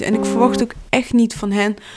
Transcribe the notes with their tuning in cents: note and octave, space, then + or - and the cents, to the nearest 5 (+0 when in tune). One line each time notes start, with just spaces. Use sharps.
G3 +25 C4 +45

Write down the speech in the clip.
En ik verwacht ook echt niet van hen